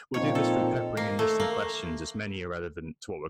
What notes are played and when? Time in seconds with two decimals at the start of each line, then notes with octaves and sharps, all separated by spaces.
0.14 A#2 F3 C4 D#4 C#5
0.35 A4
0.97 A#3
1.19 A3
1.40 A#3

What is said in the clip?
We'll do this through peppering in listener questions, as many are relevant to what we're